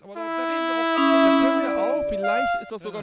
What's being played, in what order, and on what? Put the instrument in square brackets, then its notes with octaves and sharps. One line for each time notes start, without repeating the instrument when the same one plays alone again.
[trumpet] E4
[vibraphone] C#4 E5 D#6
D5
[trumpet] F5